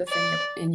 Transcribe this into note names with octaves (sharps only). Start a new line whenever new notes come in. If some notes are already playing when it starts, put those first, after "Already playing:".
D5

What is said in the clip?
us and your and